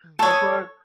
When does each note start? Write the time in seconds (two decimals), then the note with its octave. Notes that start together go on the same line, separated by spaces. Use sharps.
0.19 A4 C#6
0.22 C#5
0.30 D#6